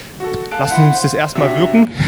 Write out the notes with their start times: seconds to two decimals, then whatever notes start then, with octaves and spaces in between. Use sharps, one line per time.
0.20 F#4 A4
0.51 A4 F5 F#6 D7
0.69 E4 C5 F#5
0.93 C5
1.35 C3 D4 F#4 E5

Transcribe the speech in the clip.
Lassen Sie uns das erstmal wirken,